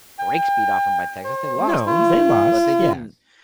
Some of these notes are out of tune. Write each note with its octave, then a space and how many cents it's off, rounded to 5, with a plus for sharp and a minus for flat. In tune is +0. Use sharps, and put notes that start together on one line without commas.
G5 +35
C5 +40
F4 -40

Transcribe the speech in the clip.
break speed off him by Texas. They lost. No, they lost, but they didn't.